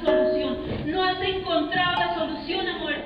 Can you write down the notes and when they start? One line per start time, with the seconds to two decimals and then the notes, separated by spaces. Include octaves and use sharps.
0.07 D#4 F#4 D#5
1.97 A5